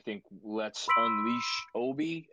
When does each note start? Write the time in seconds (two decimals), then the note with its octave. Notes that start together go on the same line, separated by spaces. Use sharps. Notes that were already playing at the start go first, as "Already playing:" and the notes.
0.88 B5 C6 E6 B6 D7 F#7